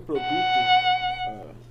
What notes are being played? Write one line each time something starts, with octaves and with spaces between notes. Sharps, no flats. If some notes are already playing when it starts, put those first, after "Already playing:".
F#5